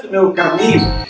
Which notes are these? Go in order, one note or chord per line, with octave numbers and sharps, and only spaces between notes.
F4 E5 G#5 A5
D#4 F#4 E5 F#5
G#2 E3
G1 C5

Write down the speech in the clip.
do meu caminho,